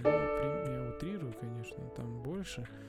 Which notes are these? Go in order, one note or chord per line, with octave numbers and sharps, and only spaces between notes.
D4 A4 D5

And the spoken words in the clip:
Ну, я утрирую, конечно, там больше,